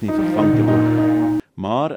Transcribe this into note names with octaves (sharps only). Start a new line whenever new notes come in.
D#4
G3
F3
D3 D#4
A#2
A#2 D#4
D#4